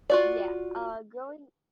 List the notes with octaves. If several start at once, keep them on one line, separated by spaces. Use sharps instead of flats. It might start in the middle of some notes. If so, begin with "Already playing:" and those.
F4 F#4 D5